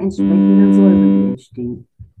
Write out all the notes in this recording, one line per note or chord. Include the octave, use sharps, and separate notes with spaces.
G2